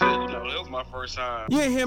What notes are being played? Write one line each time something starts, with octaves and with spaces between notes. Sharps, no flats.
F#3 B3